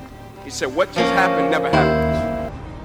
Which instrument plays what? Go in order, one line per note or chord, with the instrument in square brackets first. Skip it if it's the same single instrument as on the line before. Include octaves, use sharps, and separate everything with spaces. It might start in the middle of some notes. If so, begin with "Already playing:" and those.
[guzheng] F3 A#3 C#4
[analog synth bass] D#2 [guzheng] E4 C5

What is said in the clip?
He said, What just happened never happens.